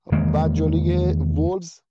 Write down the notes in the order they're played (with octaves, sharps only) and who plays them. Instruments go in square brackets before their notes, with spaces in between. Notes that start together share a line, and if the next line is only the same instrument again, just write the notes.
[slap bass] E2 D#3 G#3 A#3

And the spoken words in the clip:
بعد جلوی وولز